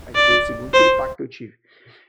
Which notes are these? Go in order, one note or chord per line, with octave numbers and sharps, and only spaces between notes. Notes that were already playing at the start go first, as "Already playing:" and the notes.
D5
C5